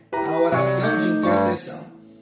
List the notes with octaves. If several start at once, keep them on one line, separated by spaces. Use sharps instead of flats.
E4 G4 B4 A#5
C3 F#3 G3 C#6
A3 D#4 D6 G6
G2 C#6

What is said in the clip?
a oração de intercessão.